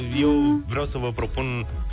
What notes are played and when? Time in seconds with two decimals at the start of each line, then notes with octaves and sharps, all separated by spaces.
0.12 D4